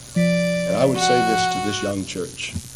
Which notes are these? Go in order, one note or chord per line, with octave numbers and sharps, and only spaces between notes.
F3 D5 B6
F#4 F#5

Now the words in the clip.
And I would say this to this young church.